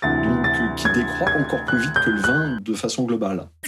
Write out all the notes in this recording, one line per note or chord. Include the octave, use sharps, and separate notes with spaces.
D2 C3 E3 A6
A6
G#6
G#6
F#6
G6
F#6